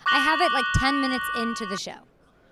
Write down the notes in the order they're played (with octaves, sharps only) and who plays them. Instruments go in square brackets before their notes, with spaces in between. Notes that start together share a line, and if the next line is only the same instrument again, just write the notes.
[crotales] C#6 D6 F#6 A#6 F#7 G7